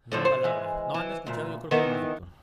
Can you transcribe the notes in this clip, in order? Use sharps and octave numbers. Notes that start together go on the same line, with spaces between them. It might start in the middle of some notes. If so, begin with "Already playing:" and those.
A2 D3 F3
C5
E3 G#3
E3
D2 A#2
D#3 E3 B3